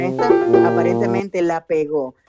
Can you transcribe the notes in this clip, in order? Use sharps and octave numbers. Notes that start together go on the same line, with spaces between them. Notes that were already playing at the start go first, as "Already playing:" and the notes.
Already playing: C3
A4
G4
F4
A#2 G4